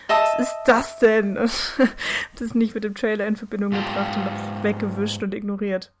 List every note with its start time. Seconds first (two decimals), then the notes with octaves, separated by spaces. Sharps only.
0.09 D#5 E5 A5 D#6
3.72 G#2 F4 G4 G5